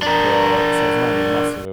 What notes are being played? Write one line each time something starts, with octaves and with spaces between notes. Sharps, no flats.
D4 A#4